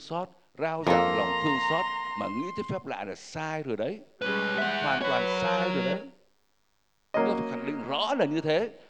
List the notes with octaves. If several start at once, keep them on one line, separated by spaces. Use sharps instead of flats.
F2 A#3 A4 A#5 C6
B1 G3 G#3 C#4 B4
B3 E5 F#5
F#3 B4 C#5
A#4
F#3 A#3 C#4 D#5